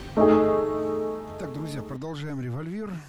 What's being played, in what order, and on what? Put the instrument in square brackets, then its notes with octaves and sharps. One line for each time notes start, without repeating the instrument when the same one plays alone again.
[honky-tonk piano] A3 D#4 G#4